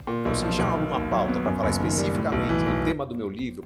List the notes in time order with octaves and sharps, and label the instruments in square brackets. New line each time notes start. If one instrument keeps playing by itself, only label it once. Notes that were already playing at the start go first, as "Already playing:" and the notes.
[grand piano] A#2
B1
F3
B1
D#3
D#2
F#3
B3
F#2
F#1
D#3
G3
A2
B1
E3
B1